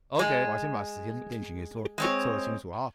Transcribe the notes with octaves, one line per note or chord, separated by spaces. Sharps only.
G#3
G#3 C4 C#5